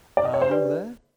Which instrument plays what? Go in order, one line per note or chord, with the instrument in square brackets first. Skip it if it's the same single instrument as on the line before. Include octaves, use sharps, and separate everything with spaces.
[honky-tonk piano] D5
D#5
C#5
C5
[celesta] D4 G4 B4 D5